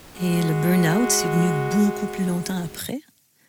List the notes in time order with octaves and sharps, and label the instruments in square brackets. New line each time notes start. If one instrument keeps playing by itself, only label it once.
[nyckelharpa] G#3 F#4